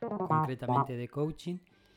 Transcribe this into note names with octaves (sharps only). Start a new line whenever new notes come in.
A#3
G#3
F#3
D#3
B2
C#3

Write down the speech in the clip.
concretamente de coaching